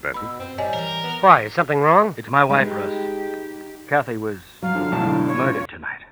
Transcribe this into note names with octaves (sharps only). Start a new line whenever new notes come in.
B2 B5 E6
F#2 C4
A2 G3 C#5 D#5 G#5
E3 A#4
B3
G#3 D#4 G4 B4 G5
F#3 F5
D3 F3
B1 A2 A5
D3
C#5
C#4 F4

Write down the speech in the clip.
Benton. Why? Is something wrong? It's my wife, Russ. Kathy was murdered tonight.